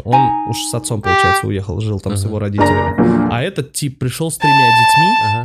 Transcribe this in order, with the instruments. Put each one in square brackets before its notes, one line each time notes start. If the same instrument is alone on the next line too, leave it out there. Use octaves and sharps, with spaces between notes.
[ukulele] D#4 G#5 A#5
[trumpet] G4
[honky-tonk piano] F#1 C#3 D4 A#5 A#6
E2 A#2 D3 F3 F#3 A#3
[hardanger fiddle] A5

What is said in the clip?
Он уж с отцом, получается, уехал, жил там с Ага. его родителями. А этот тип пришел с тремя детьми, Ага.